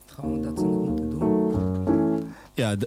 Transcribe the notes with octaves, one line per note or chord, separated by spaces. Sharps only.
D#2
D#3 F#3 A3
D#2
D#3 F#3 A3
F#2
E3 A3 C#4